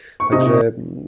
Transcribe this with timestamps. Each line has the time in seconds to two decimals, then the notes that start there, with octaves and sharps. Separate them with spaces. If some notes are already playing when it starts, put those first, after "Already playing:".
0.20 C#6
0.32 C3 D#5 D#6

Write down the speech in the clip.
Takže